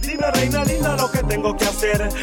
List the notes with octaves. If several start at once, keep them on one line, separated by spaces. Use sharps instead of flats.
F5
B2
G#3
C5
C#2
F6
C#2
D4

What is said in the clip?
Dime reina linda lo que tengo que hacer